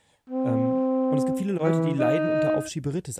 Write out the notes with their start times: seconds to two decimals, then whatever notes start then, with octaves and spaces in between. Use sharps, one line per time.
0.30 C4
1.62 E3
1.99 D#4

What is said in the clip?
Ähm, und es gibt viele Leute, die leiden unter Aufschieberitis.